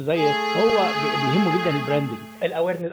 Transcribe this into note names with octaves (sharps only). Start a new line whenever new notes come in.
A3 G#4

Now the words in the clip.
زي هو بي- بيهمه جدا ال branding ال awareness